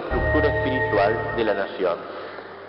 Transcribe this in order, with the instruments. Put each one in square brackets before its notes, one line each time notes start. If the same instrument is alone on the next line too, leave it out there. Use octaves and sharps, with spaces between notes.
[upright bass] A1 D2 [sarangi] A4 [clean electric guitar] C5 D#5 G5 [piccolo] A#6